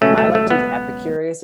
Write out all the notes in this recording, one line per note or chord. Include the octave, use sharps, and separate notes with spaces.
C#2 B2 F#3 A3 C#4
A3
A3
B3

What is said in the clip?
I like to use Epicurious.